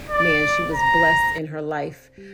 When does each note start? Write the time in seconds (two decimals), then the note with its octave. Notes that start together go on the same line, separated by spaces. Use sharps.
0.10 D5
0.73 A#5